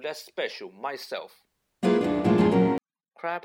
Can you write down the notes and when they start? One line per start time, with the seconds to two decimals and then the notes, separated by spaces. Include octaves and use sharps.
1.83 A#3 E4 F4 G#4 B4
2.01 D#2 D#3 D4
2.24 A#2 F3 G#3 A3 E4 F4
2.38 E2 F3 C4 D4 G#4
2.51 A#2 F#3 C#4 A#4